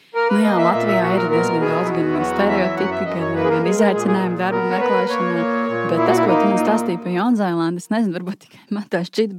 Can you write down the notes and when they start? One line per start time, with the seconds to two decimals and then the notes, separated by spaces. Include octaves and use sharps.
0.14 A#3 A#4
0.29 B4
0.44 A#3 D#5
0.58 E5
0.73 A#2 E5
0.87 E5
1.02 A#2 F#4
1.17 A#4
1.31 B2 A#4
1.60 B3 G#4
1.85 E4
1.89 E2 F#4
2.13 E4
2.18 F#3 F#4
2.48 E3 E5
2.62 E5
2.77 F#2 F#5
2.91 E5
3.06 F#2 D#5
3.21 C#5
3.34 A#3 B4
3.44 G#4
3.49 A#4
3.64 G#3 G#4
3.78 A#4
3.94 A#2 G#4
4.07 G#4
4.22 A#2
4.52 B3 A#4
4.70 C#5
4.80 A#3 B4
5.09 A#3 C#5
5.38 A#2
5.69 A#2
5.97 A#3 E4
6.07 F#4
6.16 E4
6.26 A#3 D#4
6.55 A#2 D#4